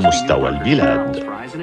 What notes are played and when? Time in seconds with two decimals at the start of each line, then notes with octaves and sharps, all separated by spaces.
0.04 F5
0.82 C#4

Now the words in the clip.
مستوى البلاد.